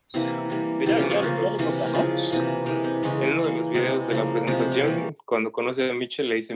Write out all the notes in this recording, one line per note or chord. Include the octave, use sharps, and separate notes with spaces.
C3 E3 A#3 C4 E4
E3 G3 A#3
C3 E3 G3 E4 G4
C#4 F4
F4 G#4
C#3 F3 A#3
C3 E3 A#3
A#4
C#3 F3 G#3 F4 G#4
C3 E3 A#3
C3 E3 G#3 G4 A#4
C4
C#3 E3 G#3 C#4
E3
A#3
C3 E3 G#3 C4 E4
C#3 F3 A#3
C3 F3 G#3 C#4
C4
C#4
E3 G3 A#3